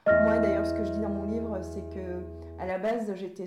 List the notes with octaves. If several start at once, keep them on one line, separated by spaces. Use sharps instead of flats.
E2 A3 D#5 F6 A#6